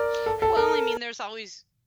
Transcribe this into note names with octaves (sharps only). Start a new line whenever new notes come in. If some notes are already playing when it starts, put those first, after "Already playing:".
Already playing: A#4 D5
A4
A4
A#4